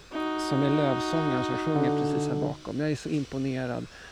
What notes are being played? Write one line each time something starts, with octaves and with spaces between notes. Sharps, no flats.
D#4 F#4
D3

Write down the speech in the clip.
som är lövsångaren som sjunger precis här bakom. Jag är så imponerad.